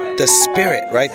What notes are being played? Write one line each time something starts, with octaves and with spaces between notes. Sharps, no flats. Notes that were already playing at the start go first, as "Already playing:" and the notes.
Already playing: F#4
A5
G#5
F#5
F5